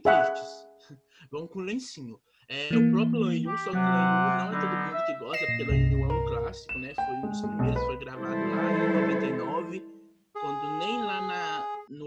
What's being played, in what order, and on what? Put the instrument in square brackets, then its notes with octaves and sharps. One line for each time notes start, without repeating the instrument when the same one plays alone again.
[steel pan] G#4 E5 F#5
[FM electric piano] E3 A#3
[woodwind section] G4
[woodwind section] C3 F#5 [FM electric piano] F#3
[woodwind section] D3 B3 D#4
E5
[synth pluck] D#5 A#6 C7 E7
A#2
C2 G2 C3
A#4
[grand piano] E7
G5
G#3
G#3
B1
B4
[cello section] E3 G3 G#3 E4 A4 C5
[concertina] G#4